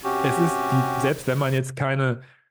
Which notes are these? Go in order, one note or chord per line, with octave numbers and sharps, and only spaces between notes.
C3 C#4 F#4 G4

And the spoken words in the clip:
es ist die, selbst wenn man jetzt keine